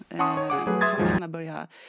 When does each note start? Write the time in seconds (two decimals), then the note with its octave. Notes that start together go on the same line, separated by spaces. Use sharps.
0.19 C#4 F#5 A5 C6 C#6 D#6
0.37 C#5
0.50 G#4 F#5 D6
0.67 F#3 A3 G#4 B4
0.81 E5 C6 D#6 G#6 A6
0.98 D#2 G#2 D#3 F3 F#3 G#3